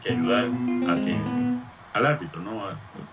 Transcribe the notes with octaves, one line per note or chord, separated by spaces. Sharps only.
B2
F4
B2
B2
F4
C4
G#3
A2
B3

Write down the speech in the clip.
que ayudar a que, al árbitro, ¿no? A,